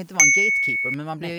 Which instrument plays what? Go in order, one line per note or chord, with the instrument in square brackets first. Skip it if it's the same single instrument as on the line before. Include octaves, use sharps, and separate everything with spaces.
[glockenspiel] C#7